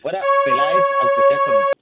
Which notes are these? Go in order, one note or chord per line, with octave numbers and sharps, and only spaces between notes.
C#5